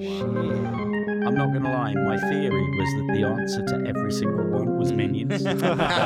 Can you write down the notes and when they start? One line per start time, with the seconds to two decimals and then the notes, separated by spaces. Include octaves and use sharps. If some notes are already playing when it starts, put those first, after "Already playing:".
Already playing: G3
0.21 A#2 C5
0.36 C5
0.50 A#2 C5
0.65 G5
0.74 C#6
0.78 G#3 C6
0.93 A#5
1.07 G#3 G#5
1.22 G5
1.36 C#3 G5
1.65 C#3 G#5
1.94 G3 F5
2.09 G5
2.22 G3 G#5
2.51 C#3 C6
2.73 C6
2.80 C#3 A#5
3.08 G3 G#5
3.23 G5
3.37 G3 G#5
3.52 G5
3.66 C3 F5
3.95 G#3 D#5
4.24 F3 C#5
4.38 A#4
4.53 C3 G4
4.67 F4
4.81 C#3
5.11 C#3
5.40 G3
5.68 G3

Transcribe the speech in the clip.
Wow. I'm not gonna lie, my theory was that the answer to every single one was Mhm. minions. But